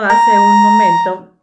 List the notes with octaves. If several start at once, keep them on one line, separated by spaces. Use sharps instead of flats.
A#5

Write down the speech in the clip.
hace un momento,